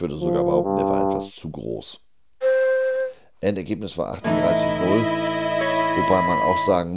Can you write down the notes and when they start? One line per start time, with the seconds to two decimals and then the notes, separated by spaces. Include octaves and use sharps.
0.21 F3
0.63 G2
2.42 C5
4.24 A2 E3 D#4 E4 D#5
5.61 C#5 B5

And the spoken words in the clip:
würde sogar behaupten, der war etwas zu groß. Endergebnis war 38-0, wobei man auch sagen